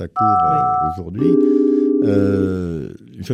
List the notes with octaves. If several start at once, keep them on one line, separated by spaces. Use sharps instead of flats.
F#5 D6 E6
C4 D4 D#4 G4 G#4